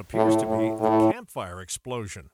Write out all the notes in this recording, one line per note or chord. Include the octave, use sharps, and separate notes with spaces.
A2
A2
A2